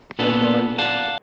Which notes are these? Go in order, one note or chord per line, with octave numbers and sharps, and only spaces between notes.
A#2 B3 D4 A4
D5 F5 F#5 A5